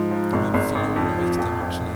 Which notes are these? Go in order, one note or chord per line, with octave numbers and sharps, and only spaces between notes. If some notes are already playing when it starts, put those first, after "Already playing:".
Already playing: G#2 F3
F3
G#1
G#1
G#1
F2
F3
F2
F2